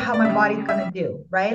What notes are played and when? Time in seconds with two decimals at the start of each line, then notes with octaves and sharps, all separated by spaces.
0.14 D5
0.24 C#3 G3 E5
0.69 E5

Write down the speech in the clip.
how my body's gonna do, right?